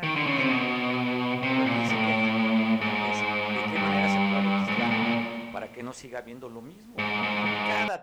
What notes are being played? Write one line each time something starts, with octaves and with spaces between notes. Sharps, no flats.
D#3
D3
C#3
C3
B2
C3
A#2
A2
G#2
G2
G#2
A#2
A2
A#2
G#2
G#2
G#2